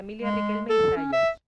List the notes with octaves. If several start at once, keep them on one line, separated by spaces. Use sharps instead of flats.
G#3
A4
C#4
E5